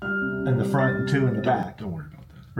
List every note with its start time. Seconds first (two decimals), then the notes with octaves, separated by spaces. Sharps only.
0.02 G3 F6
0.21 C3
0.40 C3
0.60 G3
0.79 C3 A6
0.97 C3